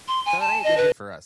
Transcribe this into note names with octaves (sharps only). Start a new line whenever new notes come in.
C6
G#5
A5
D#5
B4